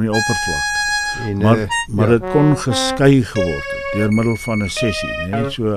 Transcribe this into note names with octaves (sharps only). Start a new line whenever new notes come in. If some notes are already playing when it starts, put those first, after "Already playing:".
G#5
A#5
F#3
C4
C#5
C#7
D#5
C#3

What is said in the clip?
die oppervlakte. En maar uh, maar ja. dit kon geskei geword het deur middel van 'n sessie, né? Nee? So